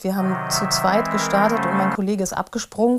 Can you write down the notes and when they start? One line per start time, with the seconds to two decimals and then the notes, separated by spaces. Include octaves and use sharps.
0.17 C3 D#3 F#3 D#5
0.51 E5
0.84 E3 G#3 C4
1.18 A#4
1.51 C#3 F#3 A3 C#4 C5